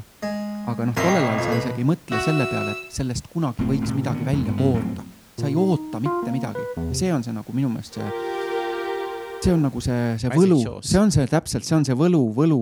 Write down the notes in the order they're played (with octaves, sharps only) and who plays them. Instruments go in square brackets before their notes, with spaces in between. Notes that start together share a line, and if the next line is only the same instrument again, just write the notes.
[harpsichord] G#3
[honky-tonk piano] G#1 [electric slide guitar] B2 D#5 [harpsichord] A#4 C5 E5
[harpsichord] G5
F2
B4
[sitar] F#4 [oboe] E5 [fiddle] E6
[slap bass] E1 A2 C4
A2 C3
D3 D#3 G#3 B3
E2 G#2 D3
G2 B3
F2 A2 F#3 C4
[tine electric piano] A#2
D#4
F4
A#3
B4
E2
C3
[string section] F4 G4 A#4